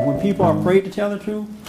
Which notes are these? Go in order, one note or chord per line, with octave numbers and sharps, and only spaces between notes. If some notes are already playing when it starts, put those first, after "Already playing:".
Already playing: D5 E5
A1
G#2 D#3 G#3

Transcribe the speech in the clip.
When people are afraid to tell the truth,